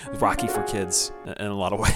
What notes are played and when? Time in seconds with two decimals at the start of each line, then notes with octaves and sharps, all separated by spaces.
0.06 C#4
0.22 D4
0.38 F4
0.48 F#4
0.54 G#4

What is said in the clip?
Rocky for kids in a lot of